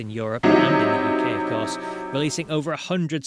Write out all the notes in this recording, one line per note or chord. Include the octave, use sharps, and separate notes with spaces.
C3 F#3 D#4 E4